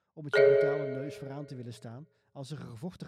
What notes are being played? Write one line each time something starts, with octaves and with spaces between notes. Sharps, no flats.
G#4 A4 C#5 D#5 E5